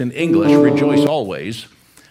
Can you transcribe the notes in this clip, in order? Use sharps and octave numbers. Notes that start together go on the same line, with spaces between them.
E3
D3
C#3
D3